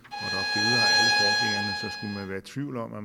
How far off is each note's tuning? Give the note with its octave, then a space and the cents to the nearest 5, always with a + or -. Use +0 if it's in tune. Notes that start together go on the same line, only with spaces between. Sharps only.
G#5 +0